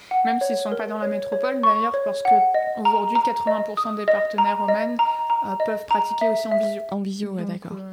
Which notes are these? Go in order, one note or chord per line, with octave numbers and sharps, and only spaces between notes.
F#5
C#5
A#4
C#5
C#5
C#6
C#5
F#5
D#5
A#5
A#5
D#5
D#6
D#5
A#5
D#5
A#5
A#5
D#5
A#5
E5
E5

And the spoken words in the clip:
Même s'ils ne sont pas dans la métropole d'ailleurs, parce que aujourd'hui 80% des partenaires Oman euh, peuvent pratiquer aussi en visio. En visio, ouais, d'accord.